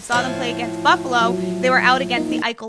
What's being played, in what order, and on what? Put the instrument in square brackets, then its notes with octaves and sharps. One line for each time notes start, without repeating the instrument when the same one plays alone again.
[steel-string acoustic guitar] A2 F3
[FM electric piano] F#3
A#3 D#4